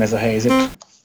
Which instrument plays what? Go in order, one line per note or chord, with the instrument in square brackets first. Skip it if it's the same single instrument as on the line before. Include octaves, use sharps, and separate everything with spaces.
[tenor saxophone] C4